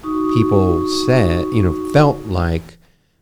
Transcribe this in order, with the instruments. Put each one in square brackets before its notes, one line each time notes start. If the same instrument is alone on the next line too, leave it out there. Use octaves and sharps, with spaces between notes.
[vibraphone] D#4 F#4 C#6 D#6